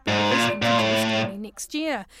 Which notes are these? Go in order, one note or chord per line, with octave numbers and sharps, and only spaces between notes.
G#2
A#2
A#2
A2